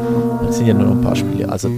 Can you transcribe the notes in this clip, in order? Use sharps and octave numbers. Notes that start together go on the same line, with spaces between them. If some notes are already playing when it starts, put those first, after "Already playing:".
Already playing: B2 A#3
A#3
B2
G2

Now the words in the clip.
Ja. Weil es sind ja nur noch ein paar Spiele. Also mhm.